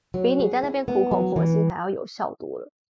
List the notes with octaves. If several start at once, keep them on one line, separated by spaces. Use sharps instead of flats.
F#3
G#4
E4
B3
F#3
E3